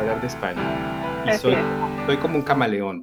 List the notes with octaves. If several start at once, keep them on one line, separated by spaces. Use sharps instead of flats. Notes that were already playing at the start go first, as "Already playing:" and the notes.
Already playing: D2 C3 E3
A4
D2 C3 E3 G3
B4
E2 D3 G3
D4
D3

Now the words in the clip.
hablar de España. Y soy, soy, como un camaleón,